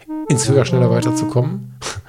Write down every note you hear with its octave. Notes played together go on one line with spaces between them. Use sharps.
D#4
A4
A2
F3
D#4
B2